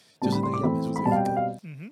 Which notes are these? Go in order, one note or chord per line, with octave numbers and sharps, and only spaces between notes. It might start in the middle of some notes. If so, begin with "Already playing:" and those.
A2 G3 C4 A5
B5
C6
D6
E3 A3 C4 B5
B5
B2 G3 C4 A5
F5
G5
G5
F5